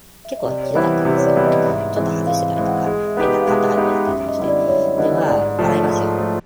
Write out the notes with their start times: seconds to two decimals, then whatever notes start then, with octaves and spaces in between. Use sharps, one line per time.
0.25 E5
0.37 D#5
0.45 C3 D5
0.63 C#5
0.75 E3 G3 B3 E4 C5
1.05 C3
1.17 C#5
1.25 D5
1.36 E3 G3 B3 E4
1.46 D#5
1.66 G#2 E5
1.96 E3 G#3 C4
2.26 G#2 F5
2.57 E3 G#3 C4
2.67 F#5
2.86 G#3
3.07 E5
3.17 B3 D#4 G4 B4
3.27 D#5
3.41 F5
3.47 G#3 E5
3.77 B3 D#4 G4 B4
4.07 F#2 E5
4.28 D#5
4.38 D3 G3 B3 E4
4.48 D5
4.67 F#2 C#5
4.97 D3 G3 B3 E4 D#5
5.28 G#2 D5
5.48 D5
5.59 F3 A3 C5
5.68 C#5
5.89 G#2
6.19 F3 A3